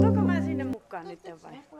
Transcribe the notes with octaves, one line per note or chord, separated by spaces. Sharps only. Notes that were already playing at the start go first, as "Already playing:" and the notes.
Already playing: G2 G3 C4